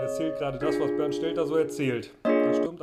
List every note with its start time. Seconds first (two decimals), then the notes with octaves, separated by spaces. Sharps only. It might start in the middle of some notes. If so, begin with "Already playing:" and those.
Already playing: C4 G#4 C#5 D#5
0.61 D4 F4 G#4
2.25 A#3 D4 F4 G#4 C#5 D#5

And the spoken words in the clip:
erzählt gerade das, was Bernd Stelter so erzählt. Da stürmt